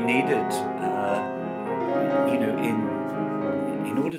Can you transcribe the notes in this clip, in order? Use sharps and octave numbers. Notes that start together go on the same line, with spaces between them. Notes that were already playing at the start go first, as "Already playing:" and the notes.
Already playing: C3 F3 G#3 F#4 A#4
F#4
F3 G#3
F#4
C3 G#4
G#4
F3 G#3 F#4
C3 C5
F3 G#3
C3 A#4
F4
C#4
D#3 G#3 D#4
C#4
C3
D#3 G#3
C3
D#3 G#3
C3 C#4
D#3 G#3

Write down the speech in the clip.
needed, uh, you know, in in order